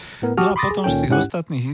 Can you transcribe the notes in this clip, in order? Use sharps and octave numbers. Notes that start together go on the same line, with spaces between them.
A2 B3 A#4
F#4 G4 A5 D6 D#6 F6
B5 C6 D6 D#6 A6 A#6
G#4
C#2 A#2 D#3 C#4 A4 G5
G#2 C#4 E4 G4 F#5 F#6